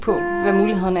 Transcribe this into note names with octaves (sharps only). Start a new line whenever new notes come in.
F4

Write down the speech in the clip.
på, hvad mulighederne